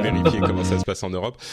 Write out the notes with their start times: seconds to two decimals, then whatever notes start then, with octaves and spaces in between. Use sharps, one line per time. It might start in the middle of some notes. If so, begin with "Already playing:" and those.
Already playing: D#2 D#3 A#3
0.12 F2
0.38 F#2